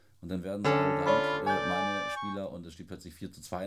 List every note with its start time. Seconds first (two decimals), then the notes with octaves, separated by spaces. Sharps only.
0.64 D3 C#4 A4
1.06 F4 C#5 D5 B5
1.47 D5 G#5 G6
2.17 C#6